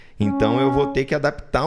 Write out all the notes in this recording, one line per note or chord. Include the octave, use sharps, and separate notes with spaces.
C#4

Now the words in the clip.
Então eu vou ter que adaptar